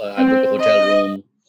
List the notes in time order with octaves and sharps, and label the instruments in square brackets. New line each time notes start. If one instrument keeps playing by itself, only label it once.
[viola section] C4
[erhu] D#5